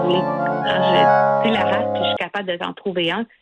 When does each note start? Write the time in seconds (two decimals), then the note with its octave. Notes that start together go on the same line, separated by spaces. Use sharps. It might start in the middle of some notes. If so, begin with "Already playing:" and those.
Already playing: D3 F3 A3 C#4
0.14 A5
0.26 D5
0.38 F5
0.49 F#5
0.61 C#3 G#3 C#4 G#5
0.80 A5
0.94 G#5
1.07 F#5
1.52 G#2 G#3 C#4 F#5
1.93 F#5
1.99 F5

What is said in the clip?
voulez. Hein, je dis la race, puis je suis capable de en trouver un.